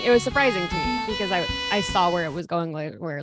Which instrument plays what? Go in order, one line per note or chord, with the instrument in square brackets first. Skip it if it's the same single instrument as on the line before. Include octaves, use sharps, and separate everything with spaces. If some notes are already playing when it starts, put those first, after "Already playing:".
Already playing: [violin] F#4
[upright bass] C#3
[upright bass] D#3 [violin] G#4
[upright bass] E3 [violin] A4
[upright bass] B3
A3
[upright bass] B3 [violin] B4
[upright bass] C#4
C#4